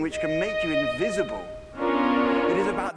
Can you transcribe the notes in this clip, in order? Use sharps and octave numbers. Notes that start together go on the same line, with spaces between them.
D#5
B3 C#4 D4 F4 A#4 C#5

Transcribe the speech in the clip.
which can make you invisible. It is about